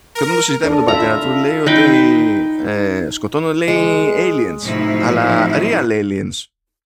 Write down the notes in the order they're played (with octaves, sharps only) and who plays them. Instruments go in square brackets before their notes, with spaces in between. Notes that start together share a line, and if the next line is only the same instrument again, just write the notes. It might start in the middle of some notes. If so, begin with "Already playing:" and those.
[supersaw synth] A#4
[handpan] D4 A4 D5
[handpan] F4 E5 [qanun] A#5
[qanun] D#4 B4 G5
G#3
[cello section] A2 C3 F3 F#3 D#4 E4